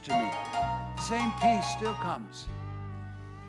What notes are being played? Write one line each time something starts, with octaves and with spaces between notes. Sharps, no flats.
D#4 A#4 C#5 F5 A#5
D#5 G#5
G#5
F5 A#5
A#5 D#6
G#5 C#6
D#4 C#5 F5 A#5
G#5 C#6
A#5 D#6